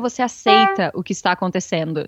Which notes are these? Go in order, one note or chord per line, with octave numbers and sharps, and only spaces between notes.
G4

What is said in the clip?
você aceita o que está acontecendo.